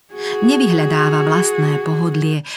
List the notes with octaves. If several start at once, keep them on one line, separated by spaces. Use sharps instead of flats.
F#4 G#4